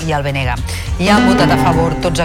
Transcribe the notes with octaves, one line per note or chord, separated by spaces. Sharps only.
G#3
B3
B3
D3
C3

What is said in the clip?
i el BNG. Hi han votat a favor tots